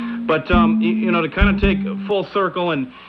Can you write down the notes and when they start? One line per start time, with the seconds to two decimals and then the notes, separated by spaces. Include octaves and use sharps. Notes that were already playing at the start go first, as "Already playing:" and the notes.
Already playing: A#3
0.53 A3
1.41 G3
1.63 G3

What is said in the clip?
But um, you, know, to kind of take full circle and